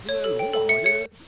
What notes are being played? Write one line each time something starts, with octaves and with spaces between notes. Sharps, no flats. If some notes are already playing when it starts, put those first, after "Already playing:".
C#5
A4
G5
A4
E5 C#7
C#5 C#7